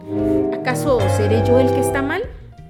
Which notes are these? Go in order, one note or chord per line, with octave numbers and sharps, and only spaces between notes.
G#2 C3
A#2 D#3
G2 C#4 C5 G#6
C3 E3 G5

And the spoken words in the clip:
¿Acaso seré yo el que está mal?